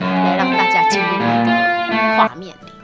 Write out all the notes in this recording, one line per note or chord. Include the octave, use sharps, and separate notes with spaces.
F#2
C4
A4
G3
A#2
F4
A3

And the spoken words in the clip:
来让大家进入那个画面里。